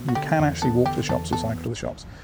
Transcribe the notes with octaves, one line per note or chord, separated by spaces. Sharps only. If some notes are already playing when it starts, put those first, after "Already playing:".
Already playing: B2
F#4
D3 G4
E2
B3 A4
D3 G4
E2 A4
B3 A4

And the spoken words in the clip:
You can actually walk to the shops or cycle to the shops.